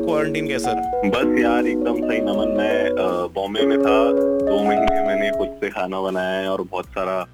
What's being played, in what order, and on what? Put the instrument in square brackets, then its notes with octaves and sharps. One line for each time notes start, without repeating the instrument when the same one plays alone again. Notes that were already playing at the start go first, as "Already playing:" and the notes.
Already playing: [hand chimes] A#3 E4 G#4 C#5
F#5
B4
B3 D#4 F#4
C#5
D#5
C#5
C#5
D#5
C#5
B4
C#4 G#4 C#5
C#5
B4
C#5
D#5
F#5
E5
E5